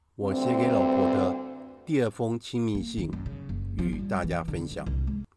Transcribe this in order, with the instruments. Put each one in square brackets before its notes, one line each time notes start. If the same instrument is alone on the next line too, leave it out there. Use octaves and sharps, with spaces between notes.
[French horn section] D2 G2 C4
[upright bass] A#3
D#3
F#2
C#3
F#1
F3
G3
E3
D3
G3
C2
G#3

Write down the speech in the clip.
我写给老婆的第二封亲密信与大家分享。